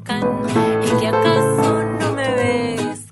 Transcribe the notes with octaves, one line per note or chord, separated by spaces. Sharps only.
A1 B4
A2 A4
A2 B4
A4 C5
A2
A4 C5
A1 A4
A2
A1 B4
C5
B4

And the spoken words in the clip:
can. ¿Es que acaso no me ves?